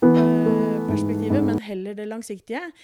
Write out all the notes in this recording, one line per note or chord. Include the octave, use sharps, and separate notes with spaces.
E3 B3
A3
G#2
G#2